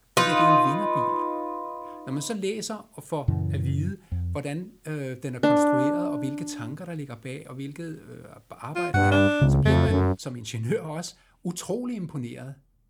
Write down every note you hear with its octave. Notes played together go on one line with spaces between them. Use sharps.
D#4 F4 B4
F#2 A#2 C#3 E3
F2
D4
F4
G2 F#5
D4
C#2 C#3 C4
F2 A3
F#2